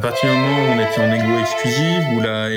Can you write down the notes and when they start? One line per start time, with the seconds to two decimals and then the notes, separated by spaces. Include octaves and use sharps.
0.12 C5 E5
0.22 D5
0.34 E5
0.46 A4
0.81 E4 E5
0.95 D5
1.08 E5
1.16 F4
1.50 A4 E5